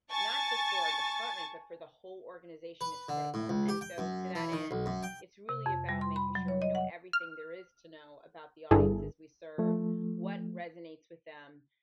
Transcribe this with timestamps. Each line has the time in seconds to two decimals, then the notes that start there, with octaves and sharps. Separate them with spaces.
0.11 G#5 A5 C#6 A6
2.81 B4
3.09 D3
3.34 A2
3.49 C#2
3.69 G4
3.81 G5
3.98 F#2
4.35 E3
4.52 D#3
4.71 B1
4.86 F#2
5.03 G5
5.49 C3
5.66 F2
5.89 G3
6.01 C6
6.16 B5
6.35 F#3
6.48 C#5
6.62 D#5
6.75 F#5
7.13 F6
8.71 G1 G2 E4 G#4 A4
9.58 F3 A3